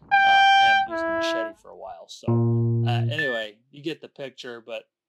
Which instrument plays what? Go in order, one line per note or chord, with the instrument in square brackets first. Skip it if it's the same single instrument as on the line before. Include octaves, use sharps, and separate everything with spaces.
[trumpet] G5
E4
[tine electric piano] A#2
A6